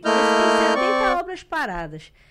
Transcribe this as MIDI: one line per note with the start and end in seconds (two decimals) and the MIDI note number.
0.05 0.74 57
0.05 0.74 58
0.05 0.74 64
0.05 0.74 75
0.05 0.74 89
0.05 0.74 91
0.75 1.13 60
0.75 1.13 74
0.75 1.13 85